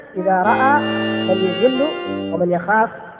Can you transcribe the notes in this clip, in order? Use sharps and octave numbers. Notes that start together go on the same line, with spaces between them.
D#4
A2 G4 C5 G#5
G4 D5 F6
C#5
F4
G2